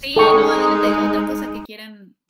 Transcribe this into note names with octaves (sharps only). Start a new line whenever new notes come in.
G#3 D#4 A4 G5 C#6